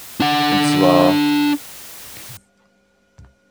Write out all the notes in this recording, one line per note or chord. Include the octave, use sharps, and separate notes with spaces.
D4 F#5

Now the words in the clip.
Und zwar